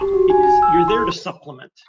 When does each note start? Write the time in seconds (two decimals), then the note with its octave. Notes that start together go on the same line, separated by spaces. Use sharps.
0.01 G4
0.14 F#4
0.30 G#5
0.43 G#5
0.62 E6
0.74 E4
0.88 C6